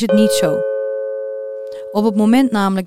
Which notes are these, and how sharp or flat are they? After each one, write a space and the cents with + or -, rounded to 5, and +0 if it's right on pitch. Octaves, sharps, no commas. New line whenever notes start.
A4 -30 C#5 -45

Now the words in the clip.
het niet zo. Op het moment namelijk